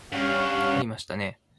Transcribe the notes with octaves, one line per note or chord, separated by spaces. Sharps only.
G2 G3 C#4 C#5 F5 F#5